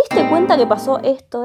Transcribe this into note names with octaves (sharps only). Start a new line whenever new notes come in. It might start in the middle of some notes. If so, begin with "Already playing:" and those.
A2 G3 B3 C4 D#4